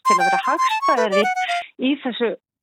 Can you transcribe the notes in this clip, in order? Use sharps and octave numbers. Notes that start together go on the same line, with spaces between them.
C6
G5
C6
C6
A5
C#6
B4
D5
F#5
F#5
F5